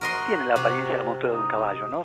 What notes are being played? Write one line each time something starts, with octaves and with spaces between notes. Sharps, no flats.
F#4 A#4 D#5 C6
C3 G4
D#4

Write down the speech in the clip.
tiene la apariencia de la montura de un caballo, ¿no?